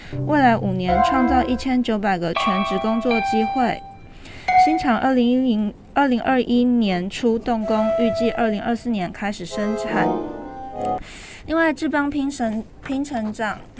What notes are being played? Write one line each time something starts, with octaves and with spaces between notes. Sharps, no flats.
G2 C3
C#2 E4 C5 F5 F#5
E5 G5 C#6 D6
G5
F#5 C7
E5
G#4 C5 E5
E3 F#3 A3 A#3 D#4 F4
D4
C4
G#2 C#3 F3 B3 G#4 D#5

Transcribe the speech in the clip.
未来五年创造一千九百个全职工作机会。新厂二零一零二零二一年初动工，预计二零二四年开始生产。另外，智邦拼成拼成长，